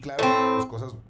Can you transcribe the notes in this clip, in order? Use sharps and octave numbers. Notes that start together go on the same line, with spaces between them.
A2 C4